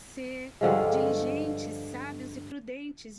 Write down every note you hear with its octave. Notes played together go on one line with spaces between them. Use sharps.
G2 D3 F3 G#3